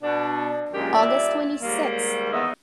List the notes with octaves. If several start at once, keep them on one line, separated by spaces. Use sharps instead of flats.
B2 D4
F#2 A#2 D#3 G#3 G4
G2 A#2 D5 E5
D#2 G#2 G3 A#3
E2 B3 D#4 E5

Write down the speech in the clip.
August 26th,